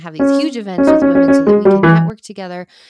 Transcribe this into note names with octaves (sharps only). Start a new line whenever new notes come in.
C#4
C#4
D#4
C#4
C#4
C#4
G#3
G3
E3